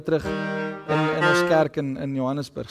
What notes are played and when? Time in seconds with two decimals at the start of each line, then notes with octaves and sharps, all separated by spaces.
0.24 D#3 G3
0.88 D#3
1.21 F3